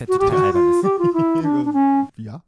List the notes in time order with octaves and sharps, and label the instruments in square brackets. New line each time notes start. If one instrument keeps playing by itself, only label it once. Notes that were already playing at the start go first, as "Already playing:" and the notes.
[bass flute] F#4
G4
F#4
F4
G4
F4
E4
D4
D4
C#4